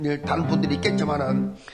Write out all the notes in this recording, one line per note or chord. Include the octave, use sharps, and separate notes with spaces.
F2
C3 G3
F2
C3 G3
F2
C3 G3